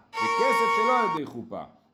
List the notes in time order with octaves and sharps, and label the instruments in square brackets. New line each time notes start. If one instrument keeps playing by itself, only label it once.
[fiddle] A#4 C#6